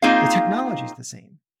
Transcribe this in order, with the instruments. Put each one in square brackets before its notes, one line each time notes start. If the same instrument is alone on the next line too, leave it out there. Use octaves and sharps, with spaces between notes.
[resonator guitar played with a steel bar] A#3 C4 D#4 F4 G#4 F5